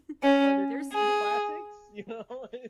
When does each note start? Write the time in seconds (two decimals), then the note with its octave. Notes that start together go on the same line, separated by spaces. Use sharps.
0.23 C#4
0.93 G#4